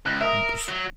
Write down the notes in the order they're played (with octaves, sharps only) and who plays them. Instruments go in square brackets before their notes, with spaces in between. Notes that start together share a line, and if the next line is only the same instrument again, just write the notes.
[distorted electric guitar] C#2 [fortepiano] F#6
[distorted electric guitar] A#4 [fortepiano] E5 D#6
[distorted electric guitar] F#3